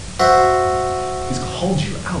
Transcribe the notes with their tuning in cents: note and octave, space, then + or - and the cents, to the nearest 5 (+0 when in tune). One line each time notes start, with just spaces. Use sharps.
F#4 +0 C5 +0 E5 +0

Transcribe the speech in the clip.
He's called you out.